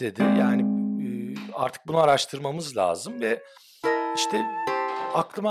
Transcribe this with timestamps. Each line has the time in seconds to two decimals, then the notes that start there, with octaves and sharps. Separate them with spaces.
0.20 G#3 C4 D5
3.04 C#5
3.84 E4 A#4 D#5 A5
4.67 C4 G4 C5